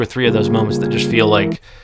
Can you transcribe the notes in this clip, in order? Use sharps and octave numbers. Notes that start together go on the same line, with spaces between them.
C#3 G3 A#3 F4 G#4
C#3 G3 A#3 F4 G#4
E3 G#3 E4 A#4